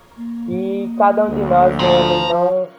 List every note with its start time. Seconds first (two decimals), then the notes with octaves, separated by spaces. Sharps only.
0.17 A#3
1.29 D2
1.79 F3 A#5 C6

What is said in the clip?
E cada um de nós venhamos não,